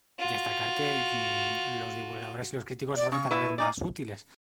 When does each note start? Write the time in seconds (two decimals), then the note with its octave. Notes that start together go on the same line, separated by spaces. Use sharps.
0.19 F4 F#4
2.96 D5
3.12 C#3 C#6
3.31 A2 E4 B4
3.58 A#3 D#4 D5 G#5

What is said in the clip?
destacar que mm, los divulgadores y los críticos son cada vez más útiles,